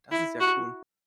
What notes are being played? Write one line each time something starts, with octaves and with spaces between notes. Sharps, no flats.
E4
F#4